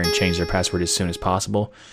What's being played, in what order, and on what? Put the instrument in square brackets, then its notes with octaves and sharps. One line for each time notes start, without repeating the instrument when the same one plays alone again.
[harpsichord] G#4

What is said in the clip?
and change their password as soon as possible,